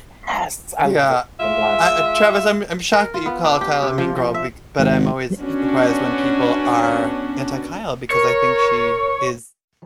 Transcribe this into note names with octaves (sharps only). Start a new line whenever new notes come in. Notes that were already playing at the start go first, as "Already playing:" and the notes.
G#3 F4 E5
A#4
F4
B3
D4
G4
C3
F3
F3
E5
G#1
B3 C#4 D4 F#4
A#4 C#5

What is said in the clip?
Yes. I Yeah. love it so much. I, I- Travis, I'm I'm shocked that you call Kyle a mean girl, bec- but I'm always surprised when people are anti Kyle because I think she is